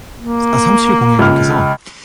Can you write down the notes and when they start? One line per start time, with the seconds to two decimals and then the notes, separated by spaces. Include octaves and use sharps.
0.19 A#3
1.19 C#2 F6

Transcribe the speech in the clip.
아, 3701님께서